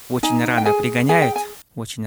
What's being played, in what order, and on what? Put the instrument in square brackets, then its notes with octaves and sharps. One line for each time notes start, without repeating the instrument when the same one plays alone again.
[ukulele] D#4 G#5
G5
G#4 G#5
G#4 G#5
G5
G#5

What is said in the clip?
очень рано пригоняет, очень